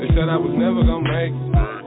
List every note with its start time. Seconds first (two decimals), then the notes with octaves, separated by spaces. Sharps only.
0.21 D#3
0.33 F4
0.57 A#3
1.01 C3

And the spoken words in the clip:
They said I was never gonna make it.